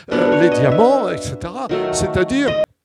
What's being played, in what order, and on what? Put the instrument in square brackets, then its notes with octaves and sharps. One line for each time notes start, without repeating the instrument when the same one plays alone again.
[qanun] F#3 B3 D4 B4
C#5
D#5
E5
D#3 F#3 A3
D#5